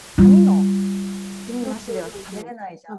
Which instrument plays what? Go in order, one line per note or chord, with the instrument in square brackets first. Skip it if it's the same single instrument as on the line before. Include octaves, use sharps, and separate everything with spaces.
[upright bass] G3 F4